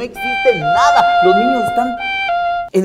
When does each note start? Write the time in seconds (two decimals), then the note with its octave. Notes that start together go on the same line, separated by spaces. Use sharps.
0.18 G5
0.64 F5
1.99 G5
2.29 F5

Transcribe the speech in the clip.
existe nada. Los niños están en